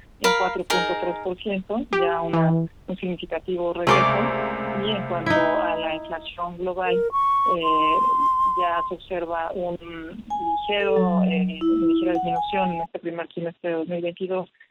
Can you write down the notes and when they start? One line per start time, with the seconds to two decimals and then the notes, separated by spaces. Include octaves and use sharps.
0.24 A#4 F5 B5
0.70 D#4 G#4 A#4 A#5
1.93 G4
2.33 E3
3.87 C#2 C3 A3 G#4 A#4 D5 C6 D6
5.26 D#4 E4
6.86 A#4
7.12 C#6
7.63 C6
10.30 G#5
10.80 A4
10.96 F#3
11.61 E4
12.15 F#5
12.36 G#5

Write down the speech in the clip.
en 4.3%, ya una, un significativo regreso, y en cuanto a la inflación global, eh, ya se observa un ligero, eh, una ligera disminución en este primer trimestre de 2022